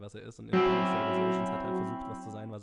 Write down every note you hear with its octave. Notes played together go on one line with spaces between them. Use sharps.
F#3 C4 C#4 E4